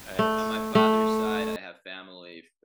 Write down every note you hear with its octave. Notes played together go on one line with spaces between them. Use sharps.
A3
A3